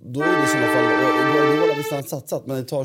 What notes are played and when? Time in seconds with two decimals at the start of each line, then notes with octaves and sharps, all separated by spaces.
0.20 D#4 G4 A4